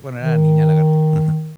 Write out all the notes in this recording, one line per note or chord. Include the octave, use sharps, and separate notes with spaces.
D#3